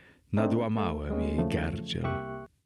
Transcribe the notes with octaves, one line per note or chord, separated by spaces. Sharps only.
A3 C4 D4 D#4
A3 A4
G3 G#3 B3 C#4
E2 C#3 F3 A3
C2 A#3 G4 E5 C#6 F#6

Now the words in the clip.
nadłamałem jej gardziel.